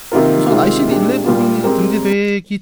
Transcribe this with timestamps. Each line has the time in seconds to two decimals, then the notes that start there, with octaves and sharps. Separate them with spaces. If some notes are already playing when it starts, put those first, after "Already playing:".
0.12 C3 D#3 A#3 F4 A#4
0.50 C3 D#3 G#3 C4 F4
0.88 A#2 G#3 D4 G4
1.26 A#2 G3 A#3 F4
1.64 G#3 C4 G4 A#4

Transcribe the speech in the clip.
우선 ICD-11이 이제 등재되기